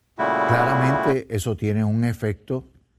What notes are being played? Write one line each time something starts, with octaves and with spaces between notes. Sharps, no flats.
A#2 C#3 G3 A3 E4 F#4